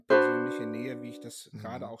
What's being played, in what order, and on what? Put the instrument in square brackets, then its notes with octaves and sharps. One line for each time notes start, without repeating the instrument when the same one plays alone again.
[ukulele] D4 F#4 B4 C5